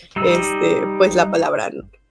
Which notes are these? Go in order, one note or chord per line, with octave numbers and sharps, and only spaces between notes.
G3 D#4 E6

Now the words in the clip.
este, pues la palabra, ¿no?